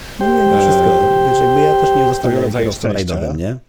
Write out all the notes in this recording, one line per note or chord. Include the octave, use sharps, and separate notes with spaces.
G4 C5 G5